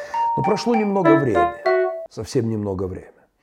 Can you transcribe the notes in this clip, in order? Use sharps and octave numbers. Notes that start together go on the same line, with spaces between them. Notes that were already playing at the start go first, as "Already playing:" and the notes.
Already playing: D5
A#5
G5
G5
E4 D5
F4 D5
F#4 E5